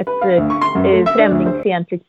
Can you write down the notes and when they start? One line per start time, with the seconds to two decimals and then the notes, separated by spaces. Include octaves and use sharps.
0.07 B4
0.21 F5
0.38 D2
0.50 C#6
0.61 C6
0.75 F#2
0.93 A3
1.06 E5
1.18 D4
1.31 D2
1.46 C5